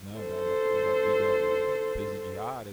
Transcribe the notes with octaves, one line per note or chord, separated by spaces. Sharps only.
A4 C5